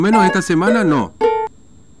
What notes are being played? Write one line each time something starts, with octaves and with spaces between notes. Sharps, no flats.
F5 A5
C#5
B4 D#5
A4 A#4